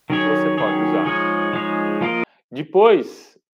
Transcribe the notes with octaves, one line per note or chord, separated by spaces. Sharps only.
D#3 F#3 C#4 G#4 C#5
D#3 F#3 C#4 G#4 C#5
F3 G#3 D#4 G#4 C#5
F3 G#3 D#4 G#4 C#5
F3 A#3 F4 A#4 D#5